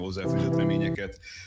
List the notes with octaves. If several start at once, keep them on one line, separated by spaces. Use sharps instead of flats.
C3 E3
E3